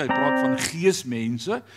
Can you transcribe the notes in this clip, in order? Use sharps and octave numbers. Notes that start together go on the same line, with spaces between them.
C4 D5 G5 A#5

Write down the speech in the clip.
Hy praat van geesmense